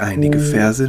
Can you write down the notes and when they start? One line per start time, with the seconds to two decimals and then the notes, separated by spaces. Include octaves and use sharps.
0.16 D3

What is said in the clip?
einige Verse